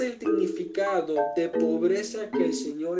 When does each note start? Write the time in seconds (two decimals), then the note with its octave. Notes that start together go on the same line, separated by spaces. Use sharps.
0.25 D#4 E4 G#4 A4
0.87 C#6
1.16 D5 F5 A5 G6
1.53 A#3 E4 G4 G#4 B4
2.33 B3 C4 G#4 A4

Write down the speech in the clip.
el significado de pobreza que el Señor